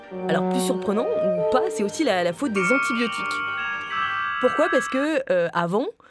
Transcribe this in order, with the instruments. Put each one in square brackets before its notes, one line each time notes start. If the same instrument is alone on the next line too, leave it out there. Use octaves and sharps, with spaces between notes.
[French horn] F#3
D#5
A4
[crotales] C#6 D6 F6 C#7 D7
F7 F#7
G#6 E7 F7
D6 E6 G6 G#6 B6 F#7
E6 G#6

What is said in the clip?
alors plus surprenant ou pas, c'est aussi la, faute des antibiotiques. Pourquoi? Parce que euh, avant,